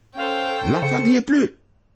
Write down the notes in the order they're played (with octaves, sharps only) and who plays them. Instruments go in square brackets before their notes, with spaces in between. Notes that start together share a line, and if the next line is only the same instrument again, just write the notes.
[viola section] C#4 A4 C5 [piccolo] F5 [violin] G5
[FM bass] C#3 [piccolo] C#7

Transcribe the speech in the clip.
L'enfant n'y est plus.